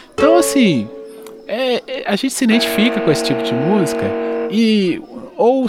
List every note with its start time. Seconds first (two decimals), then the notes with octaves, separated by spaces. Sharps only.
0.18 C#4 A4
2.52 A#3 E4